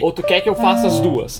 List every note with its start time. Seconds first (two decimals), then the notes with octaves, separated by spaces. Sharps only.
0.24 D5
0.58 A#3
0.89 A2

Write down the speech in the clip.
Ou tu quer que eu faça as duas?